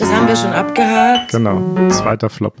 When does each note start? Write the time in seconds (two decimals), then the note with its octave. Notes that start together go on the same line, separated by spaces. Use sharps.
0.02 F#2
0.19 A#2
0.54 D4
0.77 G5
0.96 F#5
1.15 F#7
1.49 F#3
1.76 F#3
1.90 G#1